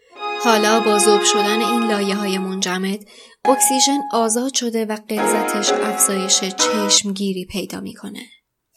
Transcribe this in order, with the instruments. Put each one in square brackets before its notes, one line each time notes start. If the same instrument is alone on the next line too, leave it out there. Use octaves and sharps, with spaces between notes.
[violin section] F4 G#4 D#6
[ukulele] G#5
[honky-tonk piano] B3 C4 D#4 F4 G#4 A#4
G#3 C4 C#4 F#4 G#4
D#4 B4 E6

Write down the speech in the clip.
حالا با ذوب شدن این لایه های منجمد اکسیژن آزاد شده و قلزتش افزایش چشمگیری پیدا می‌کنه.